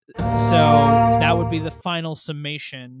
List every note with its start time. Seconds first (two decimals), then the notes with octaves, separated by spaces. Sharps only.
0.18 A1 D2 A#3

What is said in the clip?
so that would be the final summation.